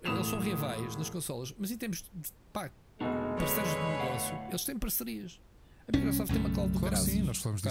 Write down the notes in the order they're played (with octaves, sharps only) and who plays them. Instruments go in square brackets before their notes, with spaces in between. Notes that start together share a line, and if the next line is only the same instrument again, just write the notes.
[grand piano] E1 A2 D#6 E7 F7
[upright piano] F1 B2 [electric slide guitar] D3 D#4 F#4 [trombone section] G#3
[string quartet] D3 B4 C#5 [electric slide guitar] F3 D#5
[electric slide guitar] A2 F5 F#5
[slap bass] C2 C#4
B1 F#2 C#3 A3